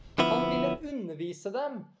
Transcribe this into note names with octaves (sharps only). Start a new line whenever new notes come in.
D3 F3 B3 E4